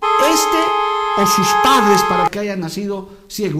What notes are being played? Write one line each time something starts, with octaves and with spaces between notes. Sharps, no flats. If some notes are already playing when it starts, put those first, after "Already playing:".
G#4 A4 G#5 C6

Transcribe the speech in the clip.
¿Este o sus padres para que haya nacido ciego?